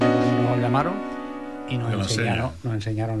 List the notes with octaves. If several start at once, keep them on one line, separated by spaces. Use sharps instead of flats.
B3 C#4 D4 F#4 D#5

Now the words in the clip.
demonios nos llamaron y nos enseñaron, nos enseñaron